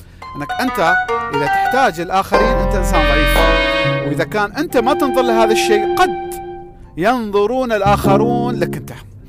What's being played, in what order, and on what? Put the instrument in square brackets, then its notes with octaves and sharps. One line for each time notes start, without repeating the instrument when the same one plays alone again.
[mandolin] C6
F#5
B3
F#5
A#3
A#4
G4
F#5
[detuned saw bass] F1 [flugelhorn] G3 [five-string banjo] C5
[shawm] D#4 [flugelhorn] D5
[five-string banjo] E3 C#4 [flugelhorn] C#5
[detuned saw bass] C#3
[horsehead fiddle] F4 G5
[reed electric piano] C#2
C#3 G#3 F4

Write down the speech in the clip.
إنك أنت إذا تحتاج الآخرين أنت إنسان ضعيف. وإذا كان أنت ما تنظر لهذا الشيء قد ينظرون الآخرون لك أنت.